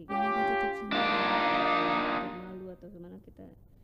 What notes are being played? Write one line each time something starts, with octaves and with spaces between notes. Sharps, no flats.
C#4 F4 G4
A#3 D4 D#4 F4 G4